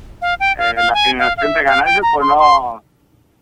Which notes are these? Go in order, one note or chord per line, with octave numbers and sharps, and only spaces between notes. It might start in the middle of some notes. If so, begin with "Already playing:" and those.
F5
G5
F5
F5
G#5
F5
F5
E5
F5
G5
A#5
C6
C6